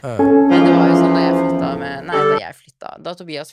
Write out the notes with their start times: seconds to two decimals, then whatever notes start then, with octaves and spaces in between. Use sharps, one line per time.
0.19 C#4 A4 G#5
0.50 G#2 F3
0.63 E2 E3 F3
2.12 D3 G3 A4